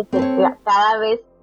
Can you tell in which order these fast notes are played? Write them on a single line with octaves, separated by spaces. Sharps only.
C4 A4 B4 C#5